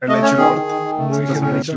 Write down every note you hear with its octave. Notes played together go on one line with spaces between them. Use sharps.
A3 D#5
C#4 C#5
D#3 G#4
D#3
D#3
D#3
A3
C#4
A2
C#4